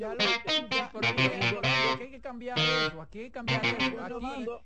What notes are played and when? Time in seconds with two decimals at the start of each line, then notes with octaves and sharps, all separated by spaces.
0.20 G#3
0.27 A#3
0.49 D#4
0.72 C4
1.03 A#2
1.18 C3
1.41 A#2
1.64 C3
2.57 D#3
3.48 C3
3.64 A#2
3.80 C3